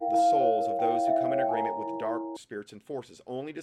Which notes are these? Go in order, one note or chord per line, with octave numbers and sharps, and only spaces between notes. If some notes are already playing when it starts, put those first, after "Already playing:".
Already playing: E4 A#4 F5 G5
E4 F5
C#5
A#4
E4 G5
F5
E4 E5
C#5
G5
G#5
A#4 A#5
E4
E4